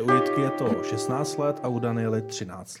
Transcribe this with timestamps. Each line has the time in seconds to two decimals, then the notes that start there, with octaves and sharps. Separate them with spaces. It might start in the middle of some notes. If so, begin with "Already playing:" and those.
0.08 D#4 F4 G4 C#5